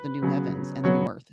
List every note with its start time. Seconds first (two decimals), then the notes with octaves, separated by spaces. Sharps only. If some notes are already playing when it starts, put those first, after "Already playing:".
Already playing: B4
0.22 C#3 F#3 B3
0.84 C#3 F#3 B3 C#5